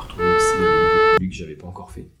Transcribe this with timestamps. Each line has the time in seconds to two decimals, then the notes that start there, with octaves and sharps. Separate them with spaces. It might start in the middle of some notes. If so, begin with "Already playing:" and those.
0.20 A4
0.63 A4